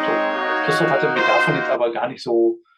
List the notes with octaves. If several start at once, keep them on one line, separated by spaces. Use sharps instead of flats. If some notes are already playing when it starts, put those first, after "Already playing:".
Already playing: G#3 C4 D#4 C#5
A#3 D#4 F#4
A#3 D#4 F#4 C5